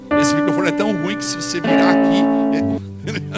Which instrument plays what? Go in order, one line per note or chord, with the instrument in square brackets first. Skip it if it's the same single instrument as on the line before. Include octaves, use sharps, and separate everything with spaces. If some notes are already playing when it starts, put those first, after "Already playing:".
[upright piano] D4
[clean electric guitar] A3 C#4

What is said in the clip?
Esse microfone é tão ruim que se você virar aqui.